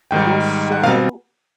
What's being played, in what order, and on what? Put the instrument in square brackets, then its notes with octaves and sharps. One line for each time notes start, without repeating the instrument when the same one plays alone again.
[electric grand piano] G#2 D#3 G3 G5
F#5
B2 G3 C4 F5